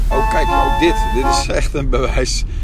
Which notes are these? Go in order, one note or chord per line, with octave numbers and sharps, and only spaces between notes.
A3 A5
C#4 F4
A3
C#4 F4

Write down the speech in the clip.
Ook kijk, ook dit. Dit is echt een bewijs.